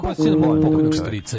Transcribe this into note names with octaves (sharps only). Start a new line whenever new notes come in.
D#3